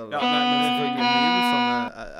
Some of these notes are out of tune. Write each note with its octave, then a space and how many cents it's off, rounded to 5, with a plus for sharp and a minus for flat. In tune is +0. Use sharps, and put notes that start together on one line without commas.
B3 +0
B3 -25